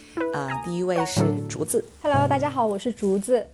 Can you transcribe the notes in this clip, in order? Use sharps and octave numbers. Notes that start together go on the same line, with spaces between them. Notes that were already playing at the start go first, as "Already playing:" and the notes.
E4 B4
G#5 A#5 D#6
C#5 F#5 A#5
A2 D3 F#3 A3 D4 A4
G#2 C3